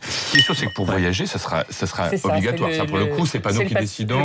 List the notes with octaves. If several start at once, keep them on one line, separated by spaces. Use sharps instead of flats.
A#6 F#7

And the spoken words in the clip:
Ce qui est sûr, c'est que pour voyager, ça sera, ça sera obligatoire. ça, pour le, coup, c'est pas nous qui décidons.